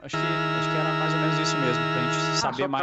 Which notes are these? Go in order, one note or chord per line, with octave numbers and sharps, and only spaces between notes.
D#3 E4 G#4 A#5 E6 F6